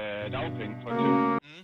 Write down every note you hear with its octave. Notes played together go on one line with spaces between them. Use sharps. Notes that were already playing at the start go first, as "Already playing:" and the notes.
G2 B2
C#3 A3 A#3 F#4